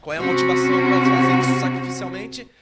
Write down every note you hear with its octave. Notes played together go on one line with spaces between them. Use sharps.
C3 C4 C#4 F#4